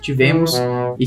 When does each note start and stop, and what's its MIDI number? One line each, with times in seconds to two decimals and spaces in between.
0.20 0.47 52
0.51 0.88 47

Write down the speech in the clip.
tivemos e